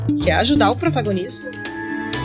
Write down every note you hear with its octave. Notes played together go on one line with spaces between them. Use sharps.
D4
F2
G2 D4
D3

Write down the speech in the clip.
quer ajudar o protagonista.